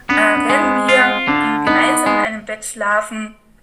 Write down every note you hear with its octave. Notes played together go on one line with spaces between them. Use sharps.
B3 D4
D4
G#3
C4
C4 F4
D3 D4
B3 D#4
G#3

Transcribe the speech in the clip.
äh, wenn wir in, gemeinsam in einem Bett schlafen,